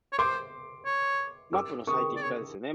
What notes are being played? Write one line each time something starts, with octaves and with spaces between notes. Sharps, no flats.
C#5
C5 C6 D6
C#5
D6 E6
C#6 D#6
D5
C#5